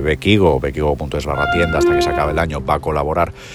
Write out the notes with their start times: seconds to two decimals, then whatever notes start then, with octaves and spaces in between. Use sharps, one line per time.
1.36 F5
1.81 F4